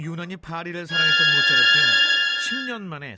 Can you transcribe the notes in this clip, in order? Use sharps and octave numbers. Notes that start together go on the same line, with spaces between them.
F6 G#6 A6